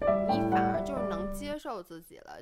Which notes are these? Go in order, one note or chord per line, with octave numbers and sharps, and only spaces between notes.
D5
G3 E5
A2 G5
G3 F#5
G3 E5
G3 D5
G3